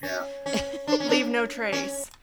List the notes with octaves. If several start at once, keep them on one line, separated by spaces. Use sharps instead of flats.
C#4
C#4
D4
C#4
D4
C#4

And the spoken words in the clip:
yeah. Leave no trace.